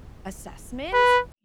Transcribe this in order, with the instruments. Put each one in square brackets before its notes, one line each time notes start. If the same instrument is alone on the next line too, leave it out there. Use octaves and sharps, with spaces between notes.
[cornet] B4